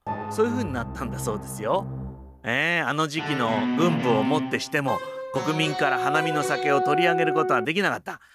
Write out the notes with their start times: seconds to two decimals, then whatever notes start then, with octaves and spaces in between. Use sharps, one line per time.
0.07 G#2 A5 D#6
0.67 C2
3.19 A4 F#5
3.47 B2
3.79 A#2 E3
3.99 C3
4.88 C5
5.35 F#3
5.63 F#4
6.15 B4
6.41 F#4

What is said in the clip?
そういうふうになったんだそうですよ。えー、あの時期の軍部をもってしても国民から花見の酒を取り上げることはできなかった。